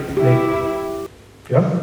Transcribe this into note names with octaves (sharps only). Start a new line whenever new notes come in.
E4 G4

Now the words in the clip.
Nee. Ja?